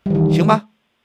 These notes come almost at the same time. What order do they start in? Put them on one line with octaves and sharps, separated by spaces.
G3 E3 D#3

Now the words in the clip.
行吧？